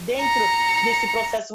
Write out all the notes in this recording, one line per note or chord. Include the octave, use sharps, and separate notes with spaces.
A#5 C#7